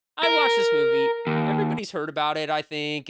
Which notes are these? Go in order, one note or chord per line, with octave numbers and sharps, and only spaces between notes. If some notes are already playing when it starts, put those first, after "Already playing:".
A#4
D#2